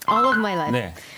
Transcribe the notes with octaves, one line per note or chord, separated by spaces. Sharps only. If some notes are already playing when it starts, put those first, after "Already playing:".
C6
E6
C6
F#6
B5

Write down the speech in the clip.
All of My Life. 네.